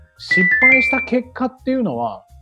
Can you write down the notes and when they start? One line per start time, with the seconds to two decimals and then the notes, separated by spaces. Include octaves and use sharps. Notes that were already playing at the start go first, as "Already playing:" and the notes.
0.31 B6
0.41 B6
0.51 A6
0.62 C7
0.72 D7